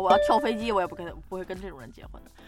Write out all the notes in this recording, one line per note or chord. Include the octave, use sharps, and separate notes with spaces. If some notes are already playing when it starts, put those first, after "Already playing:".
D5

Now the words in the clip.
我要跳飞机，我也不跟他不会跟这种人结婚的。